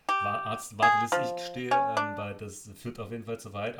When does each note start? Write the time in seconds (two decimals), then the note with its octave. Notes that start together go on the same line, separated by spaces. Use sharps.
0.09 G4
0.82 G#4
1.12 F3
1.71 C#4
1.97 D4